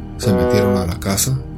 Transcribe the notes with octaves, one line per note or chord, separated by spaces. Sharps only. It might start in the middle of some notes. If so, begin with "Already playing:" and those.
B2